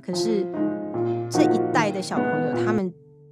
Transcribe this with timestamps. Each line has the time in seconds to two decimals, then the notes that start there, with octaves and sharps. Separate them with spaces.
0.13 F3
0.54 G#3 D#4
0.94 A#2
1.34 F3 A#3 D#4 F#4
1.73 D#3
2.13 G#3 B3
2.53 A#2